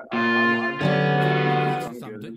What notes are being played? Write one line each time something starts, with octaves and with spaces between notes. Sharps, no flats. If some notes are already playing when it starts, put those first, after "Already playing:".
A#2 F4
D3 F#3 B3 C#4 G4
F4 F#4